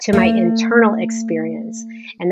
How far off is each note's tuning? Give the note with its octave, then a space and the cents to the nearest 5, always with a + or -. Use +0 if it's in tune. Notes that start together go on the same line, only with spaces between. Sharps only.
A3 +45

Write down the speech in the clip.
to my internal experience. And